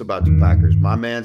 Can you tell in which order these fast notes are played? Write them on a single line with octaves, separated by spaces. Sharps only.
E2 G2 D#3